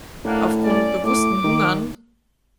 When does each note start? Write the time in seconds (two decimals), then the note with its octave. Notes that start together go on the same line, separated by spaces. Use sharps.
0.25 A2 A#3 D4 F#5
0.61 C#4 D5
1.03 A2 D6
1.44 D#3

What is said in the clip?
aufgrund bewussten Hungern,